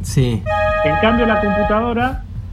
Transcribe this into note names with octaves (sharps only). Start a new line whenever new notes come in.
D#5 G#5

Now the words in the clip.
Sí, En cambio, la computadora